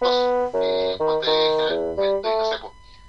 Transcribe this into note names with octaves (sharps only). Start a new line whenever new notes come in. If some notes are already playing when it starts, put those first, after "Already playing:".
B3
F#2
D#3
D#3
E2
G3
A3